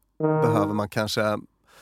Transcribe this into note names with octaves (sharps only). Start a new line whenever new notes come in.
D#3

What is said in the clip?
behöver man kanske